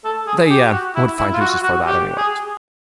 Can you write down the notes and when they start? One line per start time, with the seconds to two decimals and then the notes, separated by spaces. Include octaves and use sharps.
0.04 A4
0.27 G#4
0.50 G4
0.72 F#4
0.95 E4
1.18 E4
1.33 F4
1.41 F#4
1.63 F#4
1.87 G4
2.17 G#4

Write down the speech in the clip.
they uh, would find uses for that anyways.